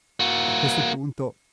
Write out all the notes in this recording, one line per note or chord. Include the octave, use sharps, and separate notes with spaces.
A#3 F#4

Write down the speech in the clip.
a questo punto